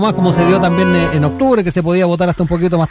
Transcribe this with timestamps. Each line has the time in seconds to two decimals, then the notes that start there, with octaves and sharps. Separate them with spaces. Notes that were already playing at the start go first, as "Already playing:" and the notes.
Already playing: E2 C#3 F#3
0.26 C5 D5
0.60 F2 B4 C#5